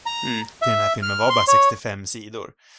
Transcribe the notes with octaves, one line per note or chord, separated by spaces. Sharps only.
A#5
E5
F6
C6
C#5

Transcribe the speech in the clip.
Mm. till den här filmen var bara 65 sidor.